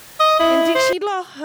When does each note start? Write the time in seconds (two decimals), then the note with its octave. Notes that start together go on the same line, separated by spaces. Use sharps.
0.20 D#5
0.40 E4
0.75 C5